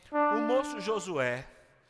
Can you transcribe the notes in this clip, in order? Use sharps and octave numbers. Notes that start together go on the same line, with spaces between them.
D4